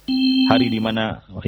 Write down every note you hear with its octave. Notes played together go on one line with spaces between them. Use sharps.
C4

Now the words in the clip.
Hari di mana